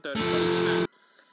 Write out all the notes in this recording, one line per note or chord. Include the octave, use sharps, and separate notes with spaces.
F3 A3